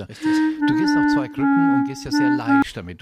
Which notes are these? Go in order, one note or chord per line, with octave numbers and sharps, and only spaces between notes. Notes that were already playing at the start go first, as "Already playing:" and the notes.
D#4
D4
D#4
D4
C#4
D4
C#4